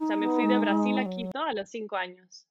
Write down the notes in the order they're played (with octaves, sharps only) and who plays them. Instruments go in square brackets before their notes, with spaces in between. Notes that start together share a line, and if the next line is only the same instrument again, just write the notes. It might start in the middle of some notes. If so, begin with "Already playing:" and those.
Already playing: [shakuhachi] D#4
[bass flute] B3
G#3
G#3
F#3